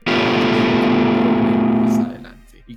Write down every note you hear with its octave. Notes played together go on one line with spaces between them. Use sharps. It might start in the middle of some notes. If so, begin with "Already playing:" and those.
A3 B3 F4 G4